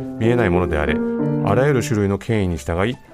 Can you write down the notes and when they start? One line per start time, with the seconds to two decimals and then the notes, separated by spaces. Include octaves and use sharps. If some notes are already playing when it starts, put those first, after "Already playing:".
Already playing: C3
0.23 F3
0.55 G4
0.87 A#3
1.19 D3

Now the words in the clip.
見えないものであれあらゆる種類の権威に従い